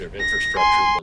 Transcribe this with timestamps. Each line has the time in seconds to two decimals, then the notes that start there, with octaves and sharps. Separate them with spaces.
0.20 A#6
0.57 G#5 C6